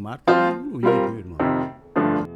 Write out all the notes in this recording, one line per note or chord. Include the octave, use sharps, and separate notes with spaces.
F3 C4 F4 C5
G3 C4 F4 A#4
F2 C3 D#3
G2 D3 F3 A3 D4